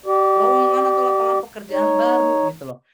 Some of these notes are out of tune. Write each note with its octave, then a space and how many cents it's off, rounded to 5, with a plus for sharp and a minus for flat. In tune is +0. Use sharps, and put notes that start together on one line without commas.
G4 -30 D5 +25
D#4 +0 C#5 +0